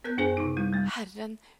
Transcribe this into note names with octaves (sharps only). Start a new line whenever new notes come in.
B3 A#4 F#6 G6
F#2 D4 G#4 C5 G#5
C3 D#4
G3 E4
G3 A3